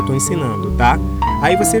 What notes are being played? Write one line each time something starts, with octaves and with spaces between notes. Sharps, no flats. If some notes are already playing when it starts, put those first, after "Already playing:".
Already playing: G2 C#6
D3
F#3
G2
A#5
A2 B5
F5
E3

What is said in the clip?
estou ensinando, tá? Aí você